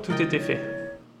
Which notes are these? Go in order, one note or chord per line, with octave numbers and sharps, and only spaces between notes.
C#3 F3 G#3 E4 A#4 D#5 G5 A6
C#5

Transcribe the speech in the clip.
tout était fait.